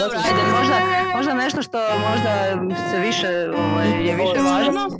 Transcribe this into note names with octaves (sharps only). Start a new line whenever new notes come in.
G#2 F3 F#4
G#2 F3 G#4
F4
G#2 F3 D4
C#4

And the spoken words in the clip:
dobro, ću- ajde, možda, možda nešto što možda se više, ovaj, je više važno.